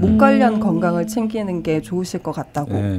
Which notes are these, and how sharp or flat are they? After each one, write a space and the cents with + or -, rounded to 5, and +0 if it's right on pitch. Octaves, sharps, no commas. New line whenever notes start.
A3 -25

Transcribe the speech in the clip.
목 관련 건강을 챙기는 게 좋으실 것 같다고 네.